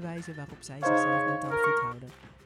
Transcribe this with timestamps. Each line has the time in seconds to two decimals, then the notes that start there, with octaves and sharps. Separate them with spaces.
0.83 C#3 D#4 C5 C#5 F5
1.51 A#4
1.64 C#6